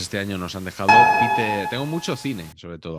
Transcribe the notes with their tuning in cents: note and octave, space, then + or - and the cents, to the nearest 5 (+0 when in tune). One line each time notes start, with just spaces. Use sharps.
G#5 +35